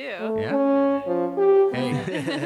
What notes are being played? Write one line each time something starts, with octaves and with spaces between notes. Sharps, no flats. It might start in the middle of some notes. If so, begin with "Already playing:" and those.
A3
C#4
F3
G4
B3